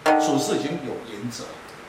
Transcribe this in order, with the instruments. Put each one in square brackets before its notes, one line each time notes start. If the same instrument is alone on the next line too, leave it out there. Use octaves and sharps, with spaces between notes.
[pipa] D3 D#3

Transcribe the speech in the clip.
处事情有原则。